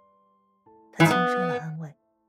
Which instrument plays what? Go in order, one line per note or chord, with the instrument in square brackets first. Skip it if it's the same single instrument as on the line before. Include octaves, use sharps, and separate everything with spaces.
[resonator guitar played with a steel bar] E3
G#2
B3